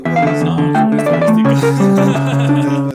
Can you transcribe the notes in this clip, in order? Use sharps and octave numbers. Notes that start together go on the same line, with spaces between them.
E2 E5
F5
D3 E5
E2
D3
A3 G5
D3
E5
D5
E2 E5
D5
A3
C#3 C#5
C#3 A#4
G3
C#3 D5
C#3 E5
C#3
D4
C#3